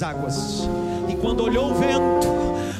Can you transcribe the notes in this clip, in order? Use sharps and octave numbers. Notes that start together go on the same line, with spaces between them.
C#3
G#3
F3
F3
F#4
B3
B3
F3
F3
D4
D4